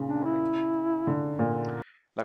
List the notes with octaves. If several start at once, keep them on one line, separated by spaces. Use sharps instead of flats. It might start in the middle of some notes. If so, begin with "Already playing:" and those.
Already playing: A#2 C#3
D4
E4
D3
A#2